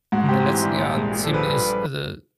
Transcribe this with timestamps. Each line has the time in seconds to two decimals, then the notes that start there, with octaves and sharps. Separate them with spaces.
0.12 G#2 F#4
0.29 C4 G4
0.45 E3
0.63 G3
0.78 A#1
0.96 G#3
1.12 A#2 G#4
1.24 F3 A4
1.34 B4
1.46 G2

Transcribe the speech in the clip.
in den letzten Jahren ziemlich, also